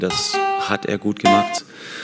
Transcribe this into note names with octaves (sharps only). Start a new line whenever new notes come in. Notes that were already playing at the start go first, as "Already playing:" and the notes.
G#4
G4
F4